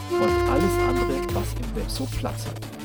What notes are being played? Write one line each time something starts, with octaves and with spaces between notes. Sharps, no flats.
F4